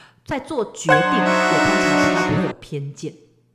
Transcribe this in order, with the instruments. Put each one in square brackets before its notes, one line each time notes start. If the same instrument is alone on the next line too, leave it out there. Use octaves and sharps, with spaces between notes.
[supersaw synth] F#3 D4 D#4 [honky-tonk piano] C5 F#5 G#6
[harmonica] F#4 E5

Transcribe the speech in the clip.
在做决定也通常比较不会有偏见，